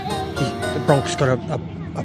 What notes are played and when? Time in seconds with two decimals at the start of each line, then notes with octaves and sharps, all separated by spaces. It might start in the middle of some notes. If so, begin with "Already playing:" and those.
0.10 C2 C5 D#5
0.36 A#2 C#5 F5
0.62 F#2 D#5 F#5
0.88 F3 D#5 F#5